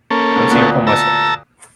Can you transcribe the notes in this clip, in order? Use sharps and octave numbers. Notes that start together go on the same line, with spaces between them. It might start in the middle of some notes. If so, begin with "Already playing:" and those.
A#3 C#4 A4
G#2
D2 A#2 B3
A5 A#5 E6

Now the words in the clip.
Sencillo como eso.